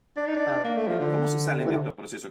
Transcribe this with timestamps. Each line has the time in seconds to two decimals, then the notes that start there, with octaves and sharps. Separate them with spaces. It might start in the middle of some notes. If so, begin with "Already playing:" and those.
0.17 D4
0.27 D#4
0.36 D4
0.65 A#3
0.77 A3
0.88 F3
1.00 D3
1.59 C3
1.71 D3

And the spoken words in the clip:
Claro. Eh, ¿Cómo se salen de estos procesos?